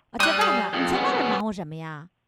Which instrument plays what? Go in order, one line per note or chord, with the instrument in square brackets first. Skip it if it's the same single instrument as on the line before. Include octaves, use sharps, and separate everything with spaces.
[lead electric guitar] G3 [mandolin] D#6 F#6
[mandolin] G#4
[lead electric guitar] F2
B3 C#4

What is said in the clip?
啊，在外面，你在外面忙活什么呀？